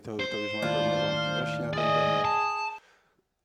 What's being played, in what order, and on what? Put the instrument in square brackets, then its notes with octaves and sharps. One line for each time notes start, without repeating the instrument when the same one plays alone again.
[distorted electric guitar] C5
[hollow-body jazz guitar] D#2 A2 [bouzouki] D4 [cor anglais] F4
[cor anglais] F5
[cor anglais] G#4 [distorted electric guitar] D5 D#5
[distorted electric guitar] A5